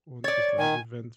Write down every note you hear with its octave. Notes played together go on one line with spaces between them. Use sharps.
C#5 D5 A6
D#3 G#5